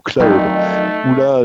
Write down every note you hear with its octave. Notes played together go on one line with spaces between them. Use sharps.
F2 D3 D#3 F#3 A3 D#4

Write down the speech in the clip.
cloud où là,